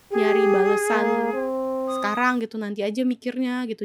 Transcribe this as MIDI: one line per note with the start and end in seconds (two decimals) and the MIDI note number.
0.12 0.77 67
0.12 1.44 68
0.91 1.33 58
1.33 2.14 60
1.88 2.34 87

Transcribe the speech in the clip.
nyari balesan sekarang gitu nanti aja mikirnya gitu.